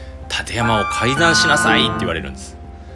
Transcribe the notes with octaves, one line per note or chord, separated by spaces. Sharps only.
G#5 D6 F6 G6
A2 F3 F#6
D#3 A3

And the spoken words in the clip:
「立山を改ざんしなさい」って言われるんです。